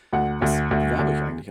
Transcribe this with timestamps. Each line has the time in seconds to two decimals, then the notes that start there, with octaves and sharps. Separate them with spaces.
0.13 D2 F#5
0.42 D2
0.71 D2
0.99 D2